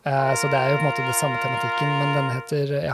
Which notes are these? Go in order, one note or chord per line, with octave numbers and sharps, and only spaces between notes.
F4 A#4